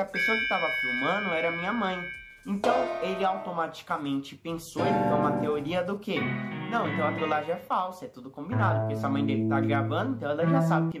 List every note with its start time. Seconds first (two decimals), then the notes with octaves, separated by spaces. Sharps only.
0.14 G6 G#6 C#7 D7 F#7
2.64 A3 D#4 F4
4.77 D#2 B2 D3 G3 F5
6.17 C3 G#3 B3 F#4
6.51 D#3 F#3
6.84 A2 F#3 A3 C#4 D4 E4
7.18 A3 G#4 B4 A#5
8.52 A2
10.41 E3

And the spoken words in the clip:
a pessoa que estava filmando era minha mãe. Então ele automaticamente pensou, ele tem uma teoria do que? Não, então a trollagem é falsa, é tudo combinado, porque se a mãe dele tá gravando, então ela já sabe o que